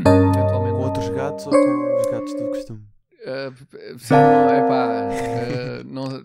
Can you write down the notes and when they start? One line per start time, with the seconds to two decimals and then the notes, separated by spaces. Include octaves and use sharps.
0.05 G2 C#4 A#4 D#5 A5
1.52 D4 C5 C#5
4.11 C4 A#4 D5 F5 A5